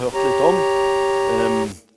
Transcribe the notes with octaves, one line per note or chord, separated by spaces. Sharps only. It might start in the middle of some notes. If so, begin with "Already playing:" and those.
G4 C#5 A#5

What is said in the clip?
hørte litt om, um,